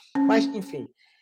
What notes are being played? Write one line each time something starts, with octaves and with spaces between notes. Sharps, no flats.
C#4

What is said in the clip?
Mas, enfim,